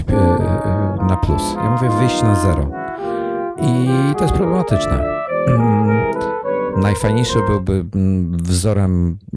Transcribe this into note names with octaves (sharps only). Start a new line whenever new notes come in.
A#1 A#2 F3 A3 C4 D4
C#4 D#4
A#1 G#2 E3
D#4 F4
G#2 F3 G#3 B3 D4 E4
D#4 F4
F#2 D#3 G3 B3 D#4 F4
G#1 F#2 C#3 E3
E4 F#4
C#2 B2 F#3 A#3 F4 G4
F#1 E2 C#3 E3 E4 F#4
F4 G4
F#1 E2 B2 G3 F#4 G#4
G#4 A#4
D2 D3 F3 A3 D5 E5
D5 E5
E2 B2 G#3 C5 D5
G#4 A#4
C2 C3 E3 G#3 G#4 A#4
A4 B4
F#2 D3 G3 B3 B4 C#5
A#4 C5
B1 A#2 F#3 A#3 A4 B4
A#4 C5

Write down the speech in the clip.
e, e, na plus. Ja mówię wyjść na zero. I to jest problematyczne. Najfajniejszy byłby mm, wzorem